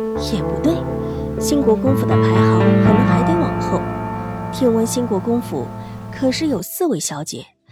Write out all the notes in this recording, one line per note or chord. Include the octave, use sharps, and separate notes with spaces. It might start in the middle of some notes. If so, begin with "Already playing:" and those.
Already playing: A3
D2
E3
C3
A3
D2
A3
G3
A2
A2
A2
G3
A#1
F3
F3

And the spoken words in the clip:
也不对，兴国公府的排行可能还得往后。听闻兴国公府可是有四位小姐，